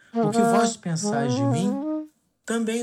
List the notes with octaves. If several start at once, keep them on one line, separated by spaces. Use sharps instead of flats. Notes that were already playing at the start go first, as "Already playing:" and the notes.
A#3
G#3
A#3
G#3
A#3
B3
C#4
A#3
B3
C#4
D#4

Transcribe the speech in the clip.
O que vós pensais de mim? Também